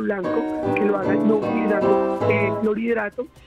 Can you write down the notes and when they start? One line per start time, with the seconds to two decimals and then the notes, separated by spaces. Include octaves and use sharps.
0.23 B3 D#4 F#4 A#4 C#5
0.63 D#3 F#3 B3 D4 G4
1.02 C#3 E3 A3 D4
1.42 D#3 G3 A#3 D#4 F#4
1.81 G3 C4 E4 G4
2.20 A2 E3 G#3 C#4 E4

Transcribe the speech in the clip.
blanco, que lo hagan no utilizando eh, clorhidrato,